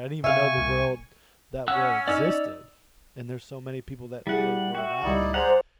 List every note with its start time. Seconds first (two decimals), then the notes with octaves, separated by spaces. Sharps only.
0.24 C3 E5 F5 G#5 C#6
0.58 C2
1.68 C#4 F#5 E6 F#6
2.08 D#4 D5 E6 F6
4.27 G3 E4 G4 G#4 F#5
4.75 F#4 E5 G5
5.03 C#2 G3 D#4 E4 D5
5.34 G#4 C5 D5 F#5 A#5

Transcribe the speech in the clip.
I didn't even know the world that world existed, and there's so many people that were, were around me that